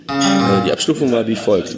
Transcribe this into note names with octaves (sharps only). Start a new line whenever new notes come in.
C#3
G3
A#2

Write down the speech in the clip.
die Abstufung war wie folgt.